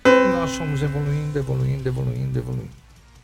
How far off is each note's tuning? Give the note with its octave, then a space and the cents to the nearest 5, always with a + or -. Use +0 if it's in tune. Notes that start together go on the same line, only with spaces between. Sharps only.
C4 +10 B4 +30